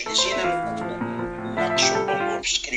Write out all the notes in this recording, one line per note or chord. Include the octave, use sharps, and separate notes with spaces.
A3 A4
C5
A3
E5
E3 F5
A2
F3
A#2
F3
A2
F3 E5
E5
C3
G4
G3 A4
G4
G3
F4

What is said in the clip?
اللي جينا نناقشوا الأمور بشكل